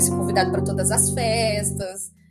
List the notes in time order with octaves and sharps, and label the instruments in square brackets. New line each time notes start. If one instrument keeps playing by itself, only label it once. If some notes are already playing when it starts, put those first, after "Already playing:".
Already playing: [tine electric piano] F#2 C#3 F#3 B3 F4
F4
F#4
F2 C#3 F#3 A#3 G4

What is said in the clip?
ser convidado para todas as festas.